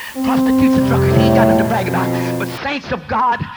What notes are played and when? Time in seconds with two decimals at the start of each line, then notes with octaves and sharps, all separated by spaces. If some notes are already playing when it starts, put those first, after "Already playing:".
0.17 C4
0.74 F2 C3 G3
1.11 A2
1.45 B2
1.85 F2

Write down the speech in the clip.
Prostitutes and drunkards, he ain't got nothing to brag about. But saints of God